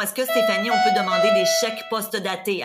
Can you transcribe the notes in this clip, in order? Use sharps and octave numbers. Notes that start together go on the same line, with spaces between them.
E5
F#5
E5